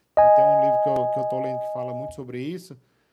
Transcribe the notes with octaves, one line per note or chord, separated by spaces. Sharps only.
D#5 G#5